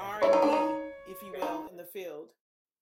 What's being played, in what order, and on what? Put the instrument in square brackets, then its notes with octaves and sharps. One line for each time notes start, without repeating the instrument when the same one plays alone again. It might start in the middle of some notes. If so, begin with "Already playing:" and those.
[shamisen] E4 [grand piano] C#5
[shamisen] D#4
D4
D#4
D#4